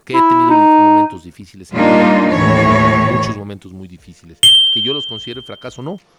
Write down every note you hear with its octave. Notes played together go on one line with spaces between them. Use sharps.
E4
D#4
A#2 G3 A#3 D4 D#4 F4
D#2 A2 E3 C#5
G7